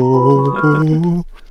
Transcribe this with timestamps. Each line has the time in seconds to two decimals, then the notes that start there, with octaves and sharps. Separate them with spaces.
0.02 A#5
0.14 F4 B4 G#5 B5
0.39 C#6
0.48 D#6
0.56 C#6 F6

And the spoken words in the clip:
Oh, oh, oh.